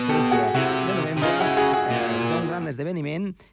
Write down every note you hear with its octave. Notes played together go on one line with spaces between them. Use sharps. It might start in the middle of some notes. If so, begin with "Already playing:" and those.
Already playing: B2
G4 A4
F#4 G#4
C3 E4 F#4
C3
C#3 D#4 F4
E4 F#4
F#4 G#4
F#4 G#4
A#2